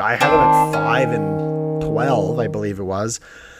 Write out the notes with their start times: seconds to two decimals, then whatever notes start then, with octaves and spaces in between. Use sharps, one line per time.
0.21 D#3 C4 D4
0.73 C#4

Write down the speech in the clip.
I had them at five and twelve, I believe it was.